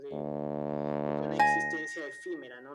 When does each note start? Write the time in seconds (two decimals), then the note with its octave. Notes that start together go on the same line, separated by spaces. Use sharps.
0.12 D2
1.40 G#5 A#6